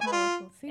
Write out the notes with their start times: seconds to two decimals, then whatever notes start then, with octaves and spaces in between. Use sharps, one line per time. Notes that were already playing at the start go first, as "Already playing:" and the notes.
0.01 G#5
0.07 B4
0.12 F4